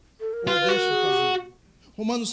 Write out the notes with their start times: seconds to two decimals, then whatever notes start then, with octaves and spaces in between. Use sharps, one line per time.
0.20 A4
0.33 A#4
0.47 F4 B4
0.61 B4
0.69 F#4
0.76 A#4
0.91 G#4
1.05 G4
1.19 G#4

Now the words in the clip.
ou deixe de fazer. Romanos